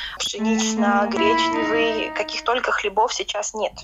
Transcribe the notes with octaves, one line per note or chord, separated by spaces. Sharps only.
A3
A#3
E4
D#4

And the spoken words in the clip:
пшенично-гречневый, каких только хлебов сейчас нет.